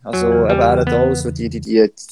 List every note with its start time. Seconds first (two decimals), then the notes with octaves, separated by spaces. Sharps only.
0.13 E2 F#3
0.32 C#3 E3
0.50 E2 G3
0.68 C#3 E3
0.87 B3